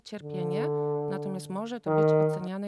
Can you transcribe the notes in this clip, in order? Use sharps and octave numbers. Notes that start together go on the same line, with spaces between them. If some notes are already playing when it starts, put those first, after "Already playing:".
D3
D#3